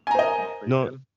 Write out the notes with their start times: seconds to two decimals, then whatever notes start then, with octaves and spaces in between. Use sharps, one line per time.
0.07 G#5
0.11 A#5
0.15 C5
0.19 D#5
0.23 A#4